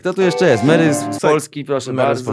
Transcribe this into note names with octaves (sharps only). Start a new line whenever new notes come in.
G4 G#4 B4 F#5 G5 A5
C5 F5 G#5
C3 D#3 F#3 A#3 B3 D4
A2 D3 F3 D4 G4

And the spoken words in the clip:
Kto tu jeszcze jest? Mary z, z Słuchaj, Polski, proszę z bardzo.